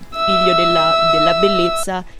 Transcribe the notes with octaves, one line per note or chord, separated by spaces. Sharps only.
E5 E6